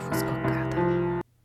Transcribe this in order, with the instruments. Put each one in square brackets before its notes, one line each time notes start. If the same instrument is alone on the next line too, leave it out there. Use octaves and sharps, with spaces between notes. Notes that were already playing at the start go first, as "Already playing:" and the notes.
Already playing: [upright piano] F1
C2
C2
F3